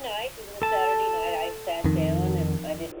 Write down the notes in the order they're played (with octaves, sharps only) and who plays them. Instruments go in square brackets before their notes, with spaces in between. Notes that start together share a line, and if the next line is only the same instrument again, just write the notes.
[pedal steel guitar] A4 A5
[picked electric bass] F2 D#3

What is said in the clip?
night, it was a Saturday night, I sat down and I didn't